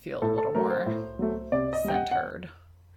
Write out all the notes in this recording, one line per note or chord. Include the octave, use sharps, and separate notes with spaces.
A2 A4
A4
F#3 A3 A#4
C5
A2
F#3 A3
C3 D5
D#5
G3 G5
F#5
F#5